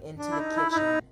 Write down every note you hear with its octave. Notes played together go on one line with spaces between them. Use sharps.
D4
E4
D#4
E4
E4
D#4